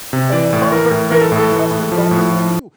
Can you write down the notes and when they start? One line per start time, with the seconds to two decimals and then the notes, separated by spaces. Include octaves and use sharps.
0.13 C3
0.32 E3 D5
0.53 A2
0.72 E3 A#4
0.91 A2
1.11 E3 A#4
1.21 A4
1.32 A2
1.40 A4
1.52 E3
1.71 A2
1.92 F3
2.11 A2
2.31 F3